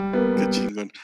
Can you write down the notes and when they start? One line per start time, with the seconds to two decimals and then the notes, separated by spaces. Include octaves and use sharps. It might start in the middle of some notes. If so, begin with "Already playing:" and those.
Already playing: G3
0.13 A#3 B3
0.36 G3